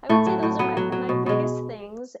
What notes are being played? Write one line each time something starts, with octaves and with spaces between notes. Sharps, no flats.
A2 A3
F#3
A2
F#3 B3
F#3
F#3
B2
B2 G#3